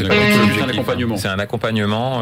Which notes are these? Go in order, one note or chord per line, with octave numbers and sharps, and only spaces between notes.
G#3